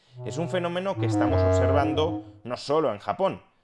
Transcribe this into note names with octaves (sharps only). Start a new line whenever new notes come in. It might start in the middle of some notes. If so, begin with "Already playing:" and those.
B2
A2
G#2
F#2
G#2
F#2
G#2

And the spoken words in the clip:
Es un fenómeno que estamos observando no solo en Japón,